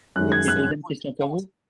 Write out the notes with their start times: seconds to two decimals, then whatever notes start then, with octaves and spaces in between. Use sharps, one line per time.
0.16 F#2 D#3 G#3 F#6
0.32 G#6
0.48 F#6